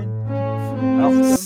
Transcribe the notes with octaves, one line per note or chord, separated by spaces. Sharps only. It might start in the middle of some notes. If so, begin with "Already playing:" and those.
Already playing: A2
C#4
C4